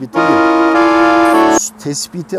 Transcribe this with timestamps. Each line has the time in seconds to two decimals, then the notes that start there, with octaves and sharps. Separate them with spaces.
0.13 C#4 E4 F4 A#4 D#5
0.73 F4 A4 D5 F5 G#5
1.32 A3 D4 F#4 A4 C#5